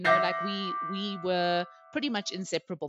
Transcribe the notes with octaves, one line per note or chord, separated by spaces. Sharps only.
E5 F#5 D6 G6 A#6 C7